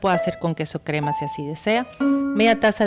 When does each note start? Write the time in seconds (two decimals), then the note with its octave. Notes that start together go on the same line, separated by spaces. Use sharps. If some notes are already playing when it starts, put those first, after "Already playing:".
0.14 E5
1.03 A5
1.75 D#5
2.00 C#4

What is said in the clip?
puedo hacer con queso crema si así desea. Media taza